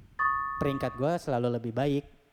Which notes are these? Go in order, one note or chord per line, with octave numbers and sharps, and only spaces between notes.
C#6 D#6 A6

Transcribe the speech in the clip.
peringkat gue selalu lebih baik